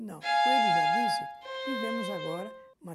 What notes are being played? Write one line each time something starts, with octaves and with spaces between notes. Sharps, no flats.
F5 G#5
C5